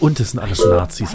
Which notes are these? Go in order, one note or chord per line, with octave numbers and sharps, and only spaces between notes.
F4 A4 C5